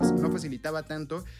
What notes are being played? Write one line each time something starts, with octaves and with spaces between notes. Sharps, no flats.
F2 D3 F#3 A#3